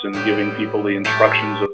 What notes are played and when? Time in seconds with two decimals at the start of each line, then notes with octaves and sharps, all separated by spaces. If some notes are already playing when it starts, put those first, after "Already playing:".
Already playing: B3
0.13 A2 G3 E4 G4
1.04 A2 A3 E4 G4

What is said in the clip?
and giving people the instructions of